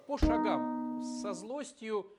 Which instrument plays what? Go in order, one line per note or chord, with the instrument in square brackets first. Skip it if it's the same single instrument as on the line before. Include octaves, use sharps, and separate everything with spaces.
[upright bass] B3 [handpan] D#4